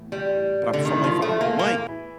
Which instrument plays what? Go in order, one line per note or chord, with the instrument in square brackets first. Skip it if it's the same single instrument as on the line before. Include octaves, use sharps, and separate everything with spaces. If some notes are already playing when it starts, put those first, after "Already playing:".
[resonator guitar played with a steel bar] G3
D3
D#3
F3
A3
A#3
A#3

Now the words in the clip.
para sua mãe fala: Mãe,